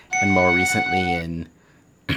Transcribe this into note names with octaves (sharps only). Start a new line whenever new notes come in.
F#5 C#7